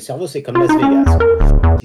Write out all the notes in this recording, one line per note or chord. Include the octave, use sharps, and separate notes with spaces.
F4
D#4
C#4
E2
A#4
D1
E2